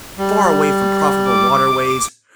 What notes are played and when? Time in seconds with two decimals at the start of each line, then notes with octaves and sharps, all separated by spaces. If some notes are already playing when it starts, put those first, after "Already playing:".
0.18 G3
1.28 D6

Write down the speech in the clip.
far away from profitable waterways,